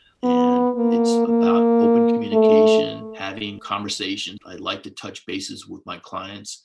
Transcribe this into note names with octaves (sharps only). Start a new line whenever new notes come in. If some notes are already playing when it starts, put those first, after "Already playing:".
B3
A#3
A#3
A3